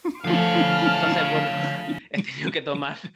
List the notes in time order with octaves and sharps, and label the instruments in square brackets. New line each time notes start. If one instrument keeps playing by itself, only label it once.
[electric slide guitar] D3 F3 A3 [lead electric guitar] C#5 F5 [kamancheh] A5 F6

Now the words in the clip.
Entonces, bueno, he tenido que tomar